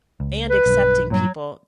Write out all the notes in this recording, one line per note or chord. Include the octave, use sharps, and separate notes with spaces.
C#2
B4
B1 G2
G2 A#2 F#3